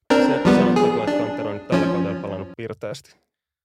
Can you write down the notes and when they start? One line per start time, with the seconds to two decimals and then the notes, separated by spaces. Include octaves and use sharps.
0.10 C4 D4 A#4
0.45 F3 G3 B3
0.76 G#4
1.07 D4
1.72 F3 C#4